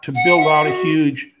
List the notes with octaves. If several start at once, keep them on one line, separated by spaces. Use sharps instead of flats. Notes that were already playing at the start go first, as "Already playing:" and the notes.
F#5
E5
F#4